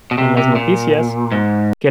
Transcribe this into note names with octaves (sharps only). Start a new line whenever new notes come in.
B2
C3
C3
A#2
G#2